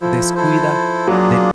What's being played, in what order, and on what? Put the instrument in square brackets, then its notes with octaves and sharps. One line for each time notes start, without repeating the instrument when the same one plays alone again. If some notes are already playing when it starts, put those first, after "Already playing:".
Already playing: [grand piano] F3 [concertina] E4 A4 C5
[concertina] E4 A4 C5
[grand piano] F#3 [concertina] A#3 D4 F4 G#4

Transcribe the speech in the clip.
descuida, de,